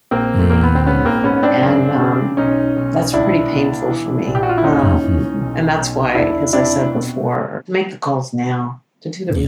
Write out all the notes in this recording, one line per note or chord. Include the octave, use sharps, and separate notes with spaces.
A#1 A#3 C4
A3
A#1 A#3
B3
C4
G#2 B3 C#4
A#3 C4
G#2 B3 C#4
C4 D4
F#2
C#3
B1 C#4 D#4
B1
C#2 D4 E4
B2
E3
A#1
G4
F#4
F4
E4
D#2 C#4 D#4
E3
B1
B1
E2 D4 E4
C3 D4 E4
B2